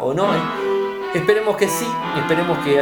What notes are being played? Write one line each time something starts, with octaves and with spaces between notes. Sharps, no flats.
E3 G#3 A#3 B3 C#4 E5
G4 B4
F#4
E3 B5
F3 C4 D4 F4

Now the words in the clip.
o no. Esperemos que sí, esperemos que